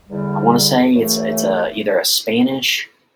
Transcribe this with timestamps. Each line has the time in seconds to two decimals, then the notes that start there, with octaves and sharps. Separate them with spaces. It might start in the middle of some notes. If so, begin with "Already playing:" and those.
0.08 E2 D3 G3
0.93 F#2 C#3 E3 A3